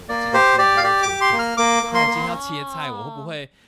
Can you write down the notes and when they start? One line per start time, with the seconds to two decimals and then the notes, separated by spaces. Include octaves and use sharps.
0.09 A#3 D5
0.34 G4 C5
0.58 G4 D5
0.77 F5
0.84 G4 D5
1.03 D6
1.08 G4
1.21 C6
1.33 A#3
1.39 F6
1.57 A#3 D6
1.83 A#3
1.95 C6
2.07 A#3